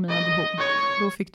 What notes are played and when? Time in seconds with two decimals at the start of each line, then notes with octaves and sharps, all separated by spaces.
0.09 D#5
0.58 C#5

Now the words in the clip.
mina behov. Då fick